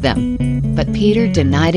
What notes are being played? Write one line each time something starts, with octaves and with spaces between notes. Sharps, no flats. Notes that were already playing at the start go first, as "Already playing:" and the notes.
Already playing: E2
B3
C#3 B3
A3
C#3 A3
F#3
F#2
E3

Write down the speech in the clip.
them. But Peter denied